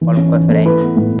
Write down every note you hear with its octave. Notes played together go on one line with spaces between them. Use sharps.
E3
C#4
E3
A3
E4 B4
B3
A2